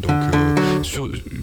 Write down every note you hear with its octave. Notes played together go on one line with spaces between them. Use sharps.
D3
D3
F#3